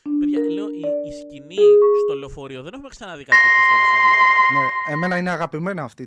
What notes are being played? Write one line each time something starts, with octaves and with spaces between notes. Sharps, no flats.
D4
A#4
D5
G#4
C#6
C6 A#6